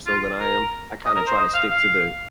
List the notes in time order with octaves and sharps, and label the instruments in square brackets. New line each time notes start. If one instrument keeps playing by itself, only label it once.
[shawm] F4
A#4
D#5
A#4
C5
D#5
F5
F5